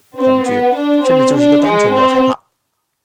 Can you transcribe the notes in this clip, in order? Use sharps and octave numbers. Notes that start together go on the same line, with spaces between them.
C4
B3
D4
C4
D4
G#3
C4